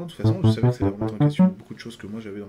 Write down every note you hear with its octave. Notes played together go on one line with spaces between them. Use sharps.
A2
A2
B2
G2
A2
D3
F#3